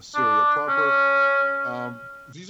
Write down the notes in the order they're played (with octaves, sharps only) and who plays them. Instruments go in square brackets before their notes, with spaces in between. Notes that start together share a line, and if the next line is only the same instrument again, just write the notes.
[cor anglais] D4
C#4